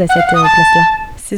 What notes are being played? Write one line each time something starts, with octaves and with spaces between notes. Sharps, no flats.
F#5
F5
F#5
D#6
A5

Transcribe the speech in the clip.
à cette euh, place-là. C'est